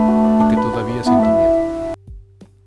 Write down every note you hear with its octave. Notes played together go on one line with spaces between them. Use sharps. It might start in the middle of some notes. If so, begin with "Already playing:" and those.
Already playing: A3 D4 B4
F#4
D5
D4
B4
F#4
D5
B3 E4
A3 E5